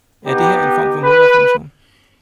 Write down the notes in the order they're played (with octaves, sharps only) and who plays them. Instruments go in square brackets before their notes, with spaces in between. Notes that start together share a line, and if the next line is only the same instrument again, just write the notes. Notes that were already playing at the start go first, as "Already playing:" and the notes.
[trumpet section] B3 D#4 G4
B4